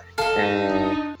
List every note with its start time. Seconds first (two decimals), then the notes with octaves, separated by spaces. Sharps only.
0.18 A4 D#5 F5
0.38 D#4
0.63 D4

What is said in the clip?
é,